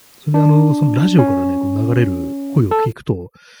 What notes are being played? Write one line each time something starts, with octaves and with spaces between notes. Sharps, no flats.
D4
C#4
A4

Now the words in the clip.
それであの、そのラジオからね、こう流れる声を聞くと、